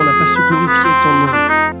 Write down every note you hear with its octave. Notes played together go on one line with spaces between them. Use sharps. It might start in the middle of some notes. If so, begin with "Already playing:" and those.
Already playing: G#4
B4
C4
B3
C4
C4
D4
D#4